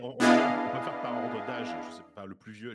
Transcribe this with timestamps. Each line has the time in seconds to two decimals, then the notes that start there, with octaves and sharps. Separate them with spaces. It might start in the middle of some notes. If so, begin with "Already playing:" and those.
0.20 B3 D4 E4 G#4 D#5 F5